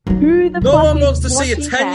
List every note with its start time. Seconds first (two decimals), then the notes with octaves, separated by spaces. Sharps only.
0.07 F#3 D#4
0.62 D#2 C3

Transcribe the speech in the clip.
Who the No fuck one wants to see a 10